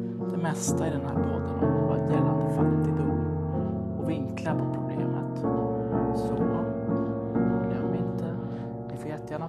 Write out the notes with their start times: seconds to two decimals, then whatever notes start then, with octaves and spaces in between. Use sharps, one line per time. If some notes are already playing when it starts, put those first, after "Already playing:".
Already playing: A#2 F#3 A#3
0.19 A#2 F#3 A#3
0.67 F2 C#3 F3 A#3 C#4
1.15 F2 C#3 F3 A#3 C#4
1.62 C3 D#3 A3 C#4
2.09 C3 D#3 A3 C#4
2.57 F2 D#3 A#3
3.05 F2 D#3 A#3
3.53 A2 F#3 C4
4.01 A2 F#3 C4
4.48 C3 F3 A#3 D#4
4.96 C3 F3 A#3 D#4
5.43 C2 A#2 A3 C#4
5.92 C2 A#2 A3 C#4
6.39 A2 F3 A#3 C#4
6.86 A2 F3 A#3 C#4
7.35 C2 A#2 F#3 A#3 C#4
7.82 C2 A#2 F#3 A#3 C#4